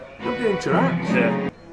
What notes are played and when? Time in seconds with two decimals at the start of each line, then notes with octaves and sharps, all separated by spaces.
0.20 D#2 F#4 B4
0.66 C3 E3 F3 G3 B3 C4
1.04 C#3 F#3 G#3 A3 C4 D#4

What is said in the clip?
nobody interacts. yeah.